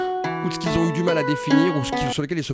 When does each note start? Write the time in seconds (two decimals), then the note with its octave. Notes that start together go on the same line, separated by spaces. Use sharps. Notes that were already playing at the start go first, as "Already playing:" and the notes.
Already playing: F#4
0.24 E3
0.66 A3
1.08 B4
1.50 C#4
1.92 B3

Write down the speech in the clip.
ou de ce qu'ils ont eu du mal à définir, ou sur lesquels ils se